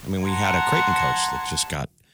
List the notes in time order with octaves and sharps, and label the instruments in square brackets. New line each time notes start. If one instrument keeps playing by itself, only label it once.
[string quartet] F#5 A5 A#5 C6 G#6